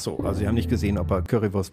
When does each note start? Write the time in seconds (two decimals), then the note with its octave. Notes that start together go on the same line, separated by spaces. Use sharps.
0.19 B2 C#4
0.22 E2
0.31 C#4
0.38 B3
0.57 A3
0.76 D3
0.96 D3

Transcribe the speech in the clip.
so, also Sie haben nicht gesehen, ob er Currywurst